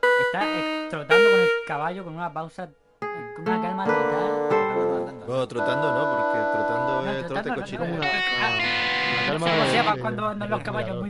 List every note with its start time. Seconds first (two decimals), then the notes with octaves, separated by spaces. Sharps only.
0.03 B4
0.41 D#4
1.11 A#4
3.02 G#4
3.46 A3
3.85 D3 A#3 B4
4.50 G3 A4 C5
4.75 F2
5.58 D4 E4 B4
8.03 F#4
8.60 B3 F4
9.47 D#3 E3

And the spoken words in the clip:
Está eh, trotando con el caballo con una pausa, eh, con una calma total. eh, Trotando, no, andando. Bueno, trotando, ¿no? Porque trotando No, es trote no, cochino. como una, Ah, una, una no calma sé cómo de- se llama de- cuando andan los caballos muy